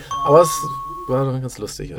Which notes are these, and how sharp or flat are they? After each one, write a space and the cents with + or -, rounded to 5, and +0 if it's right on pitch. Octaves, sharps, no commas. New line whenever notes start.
C#6 -10